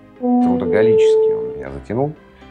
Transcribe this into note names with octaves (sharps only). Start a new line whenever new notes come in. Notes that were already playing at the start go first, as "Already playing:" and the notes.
B3
A4